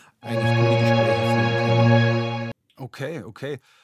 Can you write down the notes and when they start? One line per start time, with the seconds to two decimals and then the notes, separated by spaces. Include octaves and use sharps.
0.20 A#2 C#5 G#5